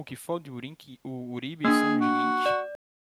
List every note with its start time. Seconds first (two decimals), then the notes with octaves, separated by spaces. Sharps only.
1.65 A#3 D4 G#4
2.01 F#4
2.46 D5